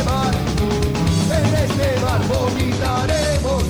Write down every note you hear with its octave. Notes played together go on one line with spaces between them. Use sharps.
D3
G#3
E3
A2
G#2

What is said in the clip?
bar, en este bar vomitaremos